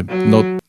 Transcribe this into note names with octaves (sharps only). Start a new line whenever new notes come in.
F#3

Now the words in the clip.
no,